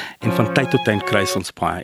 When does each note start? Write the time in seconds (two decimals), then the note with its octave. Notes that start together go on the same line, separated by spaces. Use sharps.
0.23 F3 C#4
0.64 G#5
1.00 F#4 C#5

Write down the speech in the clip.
en van tyd tot tyd kruis ons baie.